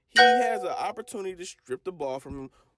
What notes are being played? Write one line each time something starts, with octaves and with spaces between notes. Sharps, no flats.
B4 F#5 F#6 G6 A#6 F#7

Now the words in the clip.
He has an opportunity to strip the ball from him